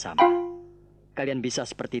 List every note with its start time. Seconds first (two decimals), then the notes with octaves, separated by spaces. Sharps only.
0.18 F4 F5 G5 B5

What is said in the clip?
sama. Kalian bisa seperti